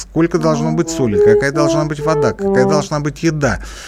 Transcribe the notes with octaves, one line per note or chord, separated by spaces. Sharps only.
A#3
E3
G#4
E4
A4
G3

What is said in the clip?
Сколько должно быть соли, какая должна быть вода, какая должна быть еда,